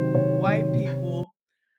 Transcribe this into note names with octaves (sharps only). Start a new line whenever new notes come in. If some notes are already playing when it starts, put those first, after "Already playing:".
Already playing: C3 D#3 F#3 C5
C3 C#5
D#3 F#3
C3
F3